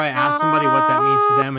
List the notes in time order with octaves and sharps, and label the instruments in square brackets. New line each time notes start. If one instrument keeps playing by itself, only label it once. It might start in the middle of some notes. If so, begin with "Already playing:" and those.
[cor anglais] D4
D#4
D#4
G#4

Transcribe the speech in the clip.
I ask somebody what that means to them,